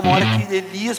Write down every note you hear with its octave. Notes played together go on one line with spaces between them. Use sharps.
F#2
C#3
F#3
A2